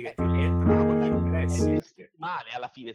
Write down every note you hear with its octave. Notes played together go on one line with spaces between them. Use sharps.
F2
D#3 A#3 D#4 G#4
F2
D#3 A#3 D#4 G#4